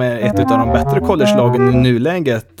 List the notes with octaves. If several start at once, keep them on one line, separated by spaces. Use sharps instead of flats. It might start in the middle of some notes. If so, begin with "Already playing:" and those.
G#3
G2
C4
D#2
C#3
E2
G#3
B2
G4
D2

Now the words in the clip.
är ett av de bättre college-lagen i nuläget.